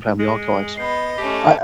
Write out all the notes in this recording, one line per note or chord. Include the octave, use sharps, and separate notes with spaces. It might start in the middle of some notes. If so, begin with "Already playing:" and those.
G#3
B3 D#5 B5 G6 C7
A3 C#4 G4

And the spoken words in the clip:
family archives. I,